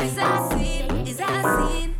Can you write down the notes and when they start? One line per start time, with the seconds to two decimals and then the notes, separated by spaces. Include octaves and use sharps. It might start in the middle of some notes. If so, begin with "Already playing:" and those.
0.21 E3 F3 C#4 D#4 F4
1.43 B1 G2 D#3 B4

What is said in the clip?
Is a scene, is a scene.